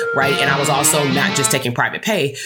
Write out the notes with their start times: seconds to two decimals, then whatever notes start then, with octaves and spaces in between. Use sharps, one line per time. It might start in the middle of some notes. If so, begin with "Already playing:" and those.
Already playing: A#4
0.22 F3
0.48 D3
0.57 D#3
0.75 D#3
0.93 F3
1.11 G3
1.30 A3